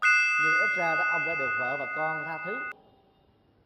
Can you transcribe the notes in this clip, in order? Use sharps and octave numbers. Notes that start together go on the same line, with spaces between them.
D#6 F#6 C7 E7